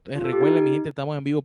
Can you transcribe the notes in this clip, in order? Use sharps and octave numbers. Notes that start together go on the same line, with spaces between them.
F4
A4
G4
D#4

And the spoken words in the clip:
Recuerden, mi gente, estamos en vivo.